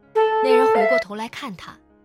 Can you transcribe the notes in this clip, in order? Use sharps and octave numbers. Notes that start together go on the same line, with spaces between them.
A4
A4
F5
E5